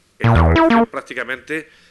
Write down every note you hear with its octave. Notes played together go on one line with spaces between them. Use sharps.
A#2
E2
E4
A#3